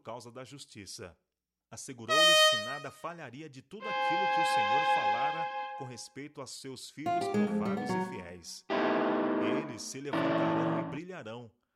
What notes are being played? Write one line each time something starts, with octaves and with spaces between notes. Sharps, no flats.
D#5
C5 G#5
F4
G4
G#3
F2
G3
B3
F#3
A3 B3 D#4 E4 G4
A#2 E3 C#4 D4 E4